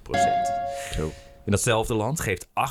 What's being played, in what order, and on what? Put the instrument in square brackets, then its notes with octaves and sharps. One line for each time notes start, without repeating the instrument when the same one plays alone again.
[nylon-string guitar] C#5 F5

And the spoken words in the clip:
Zo. In datzelfde land geeft 8%